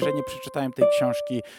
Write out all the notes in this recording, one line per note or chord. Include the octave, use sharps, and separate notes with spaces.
C5
D5